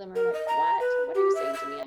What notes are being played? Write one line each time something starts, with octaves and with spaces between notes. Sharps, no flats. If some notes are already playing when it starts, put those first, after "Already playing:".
A#4
D#5
A#5
B4
G4
E5
E5